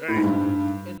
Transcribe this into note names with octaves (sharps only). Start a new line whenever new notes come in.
A2
G#2
G2